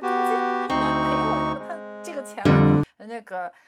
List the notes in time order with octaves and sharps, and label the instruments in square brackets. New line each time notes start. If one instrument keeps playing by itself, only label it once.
[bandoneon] B3 F#4 G4
[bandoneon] D2 D#4 C#6 [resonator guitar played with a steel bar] C4
[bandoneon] G#3
[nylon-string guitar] F2 G3 [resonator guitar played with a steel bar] D3